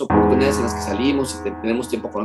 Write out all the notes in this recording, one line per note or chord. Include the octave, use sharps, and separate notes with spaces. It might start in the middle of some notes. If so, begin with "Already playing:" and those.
E2 G#2 G#4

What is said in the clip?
oportunidades en las que salimos y tenemos tiempo con